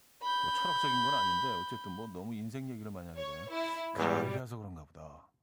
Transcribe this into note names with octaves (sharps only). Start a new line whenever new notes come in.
B5 G6
C#5
E4
E2 G#2 G3